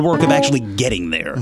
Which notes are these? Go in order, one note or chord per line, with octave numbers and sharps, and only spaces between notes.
D4
E3
C#4